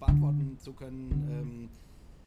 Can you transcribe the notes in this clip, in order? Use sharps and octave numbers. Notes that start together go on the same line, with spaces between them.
D3
D3